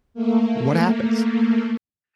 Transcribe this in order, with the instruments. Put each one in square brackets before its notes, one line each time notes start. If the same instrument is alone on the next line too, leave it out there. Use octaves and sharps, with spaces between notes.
[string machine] A3 A#3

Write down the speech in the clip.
What happens?